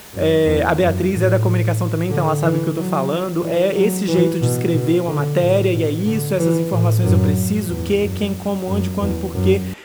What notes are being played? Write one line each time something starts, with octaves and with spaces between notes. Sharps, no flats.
F#2
E2
F#2
A2
D3
E3
F#3
E3
F#3
E3
B2
B2
D3
A2
B2
D3
E3
A2
F#2
E2
F#2
F#2
E2
F#2